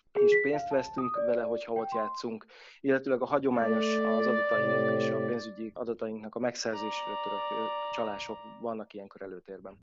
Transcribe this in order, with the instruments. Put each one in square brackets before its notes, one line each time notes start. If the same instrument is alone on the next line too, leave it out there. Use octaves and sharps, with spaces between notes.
[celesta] G#4
B6
F5
A5
D#6
D5
G5
C6
[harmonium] A3 [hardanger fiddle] D5
[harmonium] A2 C3
[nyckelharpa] D5 A#5